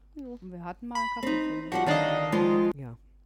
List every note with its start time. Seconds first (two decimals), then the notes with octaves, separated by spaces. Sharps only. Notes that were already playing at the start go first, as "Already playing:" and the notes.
0.95 B5
1.23 C4 D#4
1.72 F3 G3 F#4 F#5
1.86 D3 D#3 D4 D5 D#5 F5
2.32 F3 G#3 F4